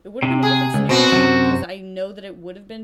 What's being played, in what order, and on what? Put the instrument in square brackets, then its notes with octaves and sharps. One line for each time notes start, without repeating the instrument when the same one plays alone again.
[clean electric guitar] C3
[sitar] G#4
[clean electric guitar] C#2
[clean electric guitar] B2 [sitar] C4 F#4
[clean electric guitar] F#2 C3